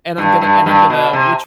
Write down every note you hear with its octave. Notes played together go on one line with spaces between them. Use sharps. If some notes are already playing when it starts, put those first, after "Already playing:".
G2
G2
G2
B2
C3